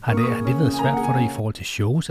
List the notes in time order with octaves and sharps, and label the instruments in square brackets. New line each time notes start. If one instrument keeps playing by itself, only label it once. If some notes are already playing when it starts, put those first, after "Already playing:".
[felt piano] A#3 [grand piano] C#6
[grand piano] D#6
[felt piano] G#4 [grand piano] C#6
[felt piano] C#4
C#3
[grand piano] G#5
[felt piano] A#3 [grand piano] A#5
[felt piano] G#4 [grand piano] F#5
[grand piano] G#5
[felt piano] C#4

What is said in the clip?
har det, har det været svært for dig i forhold til shows?